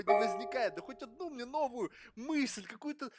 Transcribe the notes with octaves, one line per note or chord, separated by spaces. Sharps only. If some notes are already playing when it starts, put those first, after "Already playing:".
G4 G#4 D#5 F5 G#5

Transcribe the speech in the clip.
не возникает, да хоть одну мне новую мысль, какую-то,